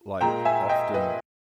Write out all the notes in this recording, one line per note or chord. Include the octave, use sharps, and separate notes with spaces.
A#2 G#3 G5 A#5
E5 G#5
D#5 G5
B4 D#5